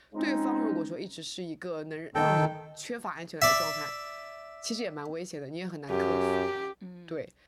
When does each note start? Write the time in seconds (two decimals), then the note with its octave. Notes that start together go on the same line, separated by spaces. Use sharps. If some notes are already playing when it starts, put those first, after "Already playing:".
0.13 C#3 F3 G#3 C4 C#4 D#4
2.15 D#3 A4 G5
3.42 D5 E5
5.90 F#2 G4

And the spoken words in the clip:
对方如果说一直是一个能让你缺乏安全感的状态，其实也蛮危险的，你也很难克服。嗯，对。